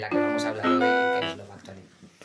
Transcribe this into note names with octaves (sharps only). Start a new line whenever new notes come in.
D4 F4
G#3 C4 F4 E6
B4 F#5
E3